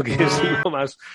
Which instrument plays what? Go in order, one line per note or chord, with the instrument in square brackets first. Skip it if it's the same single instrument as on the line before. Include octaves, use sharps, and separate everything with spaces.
[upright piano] C#3
[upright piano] D3 [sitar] F#3 G#3
[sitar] G3 A3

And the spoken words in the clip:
Que es lo más,